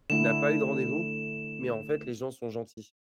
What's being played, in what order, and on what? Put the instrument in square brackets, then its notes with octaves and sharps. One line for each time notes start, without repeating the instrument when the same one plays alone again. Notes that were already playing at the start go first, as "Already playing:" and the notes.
[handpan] D3 A3 E4 [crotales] E7